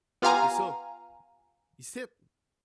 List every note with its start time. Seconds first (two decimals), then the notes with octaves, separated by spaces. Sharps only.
0.22 B3 F4 G4 F5 G#5 A#5